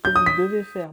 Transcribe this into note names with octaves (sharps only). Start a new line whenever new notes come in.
G6
D#6
B6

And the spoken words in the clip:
que vous devez faire